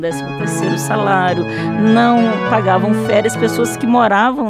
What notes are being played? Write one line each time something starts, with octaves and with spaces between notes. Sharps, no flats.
C#3 G#5
E3 A3
A5
C#3 G#5
G#3
A2 G#5
E3 A3
C#3 G#5
F#5
F#3 A3 C#5
B4
B2 D5
A3
A2 F#5
E3 G#3
B2 G#5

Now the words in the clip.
13 terceiro salário, não pagavam férias, pessoas que moravam